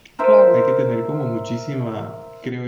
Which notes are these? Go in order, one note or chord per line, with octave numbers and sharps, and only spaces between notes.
A#4 C5 E5